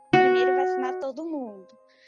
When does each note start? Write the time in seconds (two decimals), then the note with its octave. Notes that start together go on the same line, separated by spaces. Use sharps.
0.13 F#4